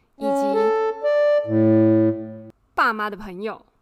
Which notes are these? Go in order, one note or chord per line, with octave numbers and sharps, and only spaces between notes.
C#4
A4
D5
A2